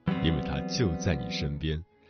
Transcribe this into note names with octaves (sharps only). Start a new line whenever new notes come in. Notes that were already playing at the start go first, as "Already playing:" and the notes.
E3 F#3 G3 B3 C4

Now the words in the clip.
因为他就在你身边。